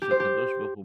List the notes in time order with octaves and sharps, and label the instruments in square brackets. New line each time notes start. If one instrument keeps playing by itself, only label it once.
[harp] G4
C5
G4